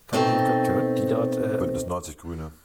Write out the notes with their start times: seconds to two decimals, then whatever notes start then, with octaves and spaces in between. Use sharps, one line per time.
0.13 B2 A3 C4 D#4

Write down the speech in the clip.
Kanjin Köktürk, die dort äh, Bündnis 90 Grüne.